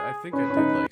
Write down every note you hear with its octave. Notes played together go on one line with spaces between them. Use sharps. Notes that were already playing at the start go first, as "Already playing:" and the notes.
Already playing: G#4
C#4 B4
C#4
D#4